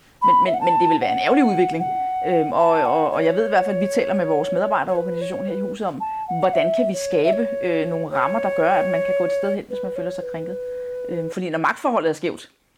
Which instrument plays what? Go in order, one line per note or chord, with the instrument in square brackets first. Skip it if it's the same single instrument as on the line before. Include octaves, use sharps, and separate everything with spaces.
[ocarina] B5
E5
F#5
A5
F#5
F#5
A5
F#5
C#5
C#5
B4
C#5
B4
A5
F#5
E5
C#5
E5
C#5
C#5
B4
C#5
B4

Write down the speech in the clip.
men, men, men det vil være en ærgerlig udvikling. Øhm, og, og, og jeg ved i hvert fald, at vi taler med vores medarbejderorganisation her i huset om, hvordan kan vi skabe øh, nogle rammer, der gør, at man kan gå et sted hen, hvis man føler sig krænket. Øhm, fordi når magtforholdet er skævt,